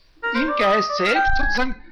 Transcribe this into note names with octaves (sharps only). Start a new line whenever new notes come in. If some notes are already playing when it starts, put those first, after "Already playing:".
A#4
C5
D5
D#5
D5
D#5
F5
G5
G5
G#5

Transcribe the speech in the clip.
Im Geist selbst sozusagen